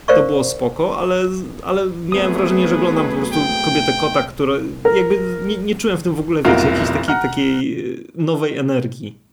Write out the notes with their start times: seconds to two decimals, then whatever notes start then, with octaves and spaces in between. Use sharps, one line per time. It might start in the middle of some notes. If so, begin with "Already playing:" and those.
0.08 A#4 C5 D5 F5 C#6
2.12 F#3 A3 B3 C4 G#4 B4 D#6
3.34 G5
4.85 A#4
6.44 F1 B1 A2 F4 A#4 F#5
7.08 F#5 A#5 F6